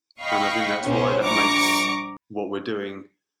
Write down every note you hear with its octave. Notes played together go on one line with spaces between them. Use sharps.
D#5 F5 G5 B5 C#6
C#2 B2 C#4 C5
A#1 G3 A#5 C#6 D6 C#7